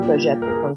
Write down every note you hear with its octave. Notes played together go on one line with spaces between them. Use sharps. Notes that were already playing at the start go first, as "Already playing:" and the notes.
Already playing: A#2 G3 A#3 G4
A#4
G#4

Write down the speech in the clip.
bah, j'ai appris plein de